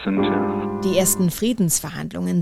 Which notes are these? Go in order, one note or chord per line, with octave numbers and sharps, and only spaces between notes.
G#2 G3 D4 F4